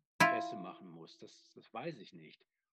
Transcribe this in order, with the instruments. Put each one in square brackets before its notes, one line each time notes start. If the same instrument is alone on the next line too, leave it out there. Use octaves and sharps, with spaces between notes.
[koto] E4 F4